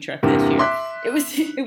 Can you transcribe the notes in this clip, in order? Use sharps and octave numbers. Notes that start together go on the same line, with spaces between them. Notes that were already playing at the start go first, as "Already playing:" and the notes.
E2 G2 C3 A#3
E5 C6 D6 F#6 B6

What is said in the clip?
trip this year. It was it